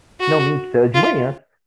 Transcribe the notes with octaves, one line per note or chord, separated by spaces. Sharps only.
F#4
F4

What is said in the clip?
Não, minto, isso era de manhã.